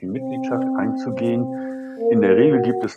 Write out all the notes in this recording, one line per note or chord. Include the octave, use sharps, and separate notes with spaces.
C4
A#3
F#4